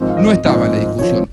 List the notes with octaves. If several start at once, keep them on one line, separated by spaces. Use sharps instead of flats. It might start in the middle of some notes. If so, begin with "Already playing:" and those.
Already playing: G#1 G#2 F3 C4
F5
D#5
G#1 G#2 F3 C4
G#1 F3 C4 C#5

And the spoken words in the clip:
no estaba en la discusión.